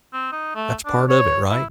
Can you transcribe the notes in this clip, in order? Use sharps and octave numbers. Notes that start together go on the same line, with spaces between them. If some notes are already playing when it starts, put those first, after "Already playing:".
C4
D#4
A3
D4
C#5
E4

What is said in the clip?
That's part of it, right?